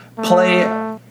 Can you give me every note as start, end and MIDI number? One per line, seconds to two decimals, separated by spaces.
0.18 0.95 57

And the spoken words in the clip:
play